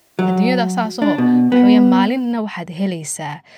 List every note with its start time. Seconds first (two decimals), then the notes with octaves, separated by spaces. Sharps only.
0.19 F#3
1.02 D4
1.18 B2
1.52 B3